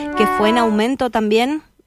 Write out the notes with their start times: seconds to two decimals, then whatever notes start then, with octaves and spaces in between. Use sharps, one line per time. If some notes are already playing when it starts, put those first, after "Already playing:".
Already playing: D4
0.15 F#4
0.41 E4